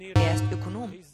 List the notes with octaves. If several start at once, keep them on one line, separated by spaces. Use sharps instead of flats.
G#2